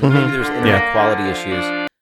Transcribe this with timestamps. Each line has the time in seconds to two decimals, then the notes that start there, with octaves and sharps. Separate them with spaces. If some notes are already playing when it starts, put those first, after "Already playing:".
0.09 F4
0.38 D3
0.67 A#3
0.95 D3
1.23 F3
1.52 D4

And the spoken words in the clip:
And Maybe there's internet Yeah. quality issues.